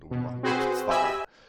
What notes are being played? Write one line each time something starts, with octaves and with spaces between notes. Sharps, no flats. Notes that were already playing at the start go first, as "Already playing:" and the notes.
B2
C4 F#4 G#4 B4 C5
G4 D#5 E5 G#5 B5 E6